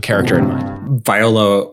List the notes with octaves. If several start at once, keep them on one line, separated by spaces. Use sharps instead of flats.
F3
B2
A2
C3
G2